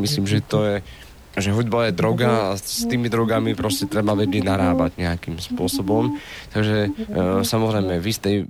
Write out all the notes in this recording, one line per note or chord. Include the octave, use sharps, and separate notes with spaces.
D3
C#3
D3
F3
E3
F3
A3
A#3
A3
C#4
C#4
C4
C#4
D4
D#4
D#4
D4
C#4
C4
C#4
C4
B3
C4
C#4
D4
D4
A3
G#3
A3
A#3
F#3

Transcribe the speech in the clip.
myslím, že to je že hudba je droga a s tými drogami proste treba vedieť narábať nejakým spôsobom. Takže e, samozrejme v istej